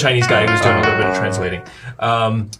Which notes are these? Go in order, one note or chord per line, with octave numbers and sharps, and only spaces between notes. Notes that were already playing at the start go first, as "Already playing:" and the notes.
F#4
F#2 F4
F4
D#3 F#3 F4
F#4
F#2